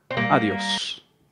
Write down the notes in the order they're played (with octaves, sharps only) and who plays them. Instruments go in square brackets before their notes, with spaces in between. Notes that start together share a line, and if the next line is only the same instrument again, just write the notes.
[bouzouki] C4
[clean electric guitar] G3 [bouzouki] A#3
[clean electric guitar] G3